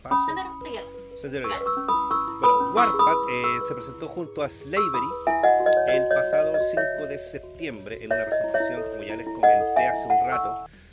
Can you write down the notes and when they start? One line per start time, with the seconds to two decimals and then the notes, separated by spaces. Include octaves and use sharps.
0.11 C#4 B5 D#6
0.27 C#4
0.44 E4
0.61 B4
0.78 B4
0.94 B4
1.11 B4
1.27 C#4
1.44 B4 C#6 E6
1.61 B4
1.66 C#6 E6
1.77 C#4
1.88 B5 D#6
1.94 E4
2.11 E4 C#6 E6
2.27 E4
2.43 B4 B5 D#6
2.60 C#4
2.77 E4 C#6 E6
2.94 G#4
2.99 B5 D#6
3.10 B4
3.27 B4
3.44 G#4 C#6 E6
3.61 B4
3.77 E4
3.94 E4
4.10 E4
4.27 G#4
4.44 E4
4.61 G#4
4.77 G#4 C#6 E6
4.94 E4 B5 D#6
5.11 B4
5.27 E4 E5 G#5
5.43 F#4 D#5 F#5
5.60 F#4
5.66 D#5
5.77 C#5
5.88 D#5
5.94 F#4
6.11 C#5 D#5
6.27 F#4
6.33 D#5
6.44 F#4
6.54 D#5
6.60 F#4
6.77 C#5 E5
6.94 F#4
7.11 F#4
7.27 C#5
7.44 F#4
7.60 C#5
7.77 C#5
7.93 F#4
8.10 E4 C#5 E5
8.26 E4
8.32 D#5
8.44 E4
8.54 C#5 E5
8.60 E4
8.77 A4
8.93 C#5
9.10 E4
9.27 E4
9.43 A4 D#5 F#5
9.60 A4
9.76 E4 E5 G#5
9.94 E4
10.10 E4 F#5 A5
10.27 A4
10.32 C#6 E6
10.43 E4